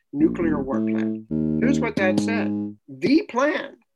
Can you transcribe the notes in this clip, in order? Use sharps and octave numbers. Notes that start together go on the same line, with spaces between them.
A#1
E1
A2
D#2
D#2
G#2